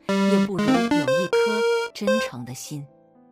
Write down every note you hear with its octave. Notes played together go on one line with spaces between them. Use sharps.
G3
G#3
C4
A#3
D4
C5
A#4
C5